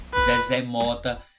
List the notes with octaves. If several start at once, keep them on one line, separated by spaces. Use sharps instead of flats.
B4